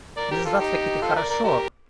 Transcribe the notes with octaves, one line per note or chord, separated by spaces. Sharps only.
A#4 D5
G4 A#4
F4 A4
D#4 G4
F4 A4
C5
A#4 D5
A#4 D5
G4 A#4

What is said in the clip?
бизнес-завтраки это хорошо,